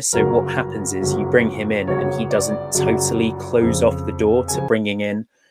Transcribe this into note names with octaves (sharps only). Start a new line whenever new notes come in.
G1 F#2 C#3 F#3 A#4
G1 F#2 C#3 F#3
G1 F#2 C#3 F#3 C#5
D5
G1 F#2 C#3 F#3
F2 C#3 F3
C#3 F3 G#5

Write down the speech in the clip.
So what happens is you bring him in and he doesn't totally close off the door to bringing in